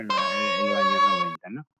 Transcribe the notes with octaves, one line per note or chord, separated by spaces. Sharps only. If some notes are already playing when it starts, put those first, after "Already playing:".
C5
C#5